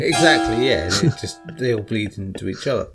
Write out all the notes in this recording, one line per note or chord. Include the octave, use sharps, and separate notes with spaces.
E4 D5 F5 G5 G#5